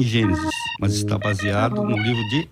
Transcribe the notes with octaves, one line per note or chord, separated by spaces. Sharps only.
D#4
A#5
G#2
D#5
D#5
C4
G#3
F#5
A#5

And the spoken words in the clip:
Gênesis, mas está baseado no livro de